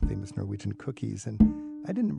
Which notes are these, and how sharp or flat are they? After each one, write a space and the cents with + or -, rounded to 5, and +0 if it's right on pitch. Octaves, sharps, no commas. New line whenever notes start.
D4 +35
D4 +35